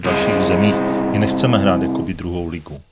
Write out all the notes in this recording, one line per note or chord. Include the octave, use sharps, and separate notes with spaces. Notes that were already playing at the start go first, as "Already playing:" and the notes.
C2 G#3